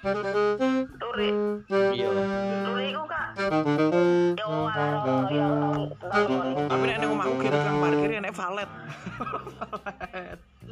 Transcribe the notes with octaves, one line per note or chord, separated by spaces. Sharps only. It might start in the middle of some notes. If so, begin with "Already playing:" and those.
G3
G#3
G3
G#3
C4
G#3
G3
G3
G3
D#3
D3
D#3
F3
D#3
D3
C3
D3
G#3
C3
C3
D3
C3
D3
C3
C3
D3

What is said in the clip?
Lurik, Iya. lurik iku Kak. Yo, ala roro-roro ya aku tau tau nemoni. Tapi nek ning omahku gene tukang parkir ya nek valet.